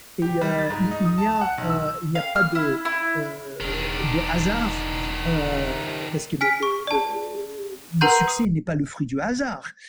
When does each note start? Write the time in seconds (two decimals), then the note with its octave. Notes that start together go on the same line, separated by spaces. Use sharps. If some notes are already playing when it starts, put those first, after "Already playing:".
0.22 G4
0.41 G3
0.59 A6
0.70 G#2
0.91 D#4
1.05 D#6
1.18 A5
1.41 F#5
1.58 B1
1.70 E6
2.15 F5
2.36 F6
2.55 E4
2.85 E4
3.61 E1 D#3 D4
6.41 G#5 F6 B6 D7
6.63 C#6
6.87 D5 A5
8.01 A#4 B4 F#5 A#5 C6 G6
8.28 D#6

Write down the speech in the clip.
Et il, il n'y a, il n'y a pas de, de hasard parce que le, le, le succès n'est pas le fruit du hasard.